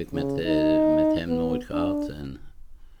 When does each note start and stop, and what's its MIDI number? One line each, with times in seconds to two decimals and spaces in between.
0.13 0.37 49
0.46 1.16 63
1.28 1.58 59
1.73 2.05 62